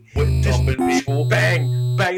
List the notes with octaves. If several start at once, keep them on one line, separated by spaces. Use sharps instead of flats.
D#2 C3
C4 F4 F#5
B2